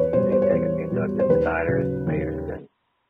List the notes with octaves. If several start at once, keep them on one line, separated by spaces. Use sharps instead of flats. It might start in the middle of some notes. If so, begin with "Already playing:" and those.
Already playing: E2 B4 C#5
B2 G3 C5
C5
C#5
E2 C5
B2 G3
C5
D#2 B4
C#3 F#3
D#2